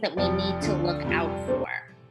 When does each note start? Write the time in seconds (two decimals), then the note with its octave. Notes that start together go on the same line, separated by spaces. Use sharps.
0.17 F1 F2 C3 F3 D5
0.61 D2 D3 A3 C4 F4
1.04 F2 C3 G3 C4 F4
1.48 C3 A3 D4 C5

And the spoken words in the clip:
that we need to look out for